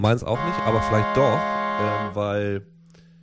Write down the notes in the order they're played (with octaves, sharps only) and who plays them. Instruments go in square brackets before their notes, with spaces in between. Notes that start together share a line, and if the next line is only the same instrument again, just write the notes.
[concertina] G#3 F4 C#5 D#5 F5 F#5